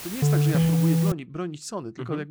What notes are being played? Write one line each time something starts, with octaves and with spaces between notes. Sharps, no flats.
D3
E3